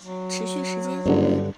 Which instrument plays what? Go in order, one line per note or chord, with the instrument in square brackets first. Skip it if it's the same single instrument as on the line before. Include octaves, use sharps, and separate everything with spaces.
[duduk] F#3
[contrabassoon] F#1 [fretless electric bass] G2 D3